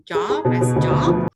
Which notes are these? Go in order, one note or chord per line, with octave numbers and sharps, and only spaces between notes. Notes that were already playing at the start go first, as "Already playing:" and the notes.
G#4
G#4
B2
B2
D2
D2
F3